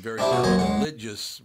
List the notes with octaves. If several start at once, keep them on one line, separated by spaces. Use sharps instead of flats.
C4 D4 E4 G4
B2 F#4
D#2 F#3 C5 D#5 G#5
G#3 F#5